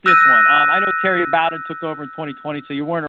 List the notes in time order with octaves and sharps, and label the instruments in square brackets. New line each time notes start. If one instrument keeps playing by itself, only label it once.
[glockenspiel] E6 F#6 G6 A#6 D#7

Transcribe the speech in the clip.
this one? Um, I know Terry Bowden took over in 2020, so you weren't